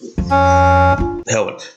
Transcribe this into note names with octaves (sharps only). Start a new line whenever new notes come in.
F2
C#4
D4 F4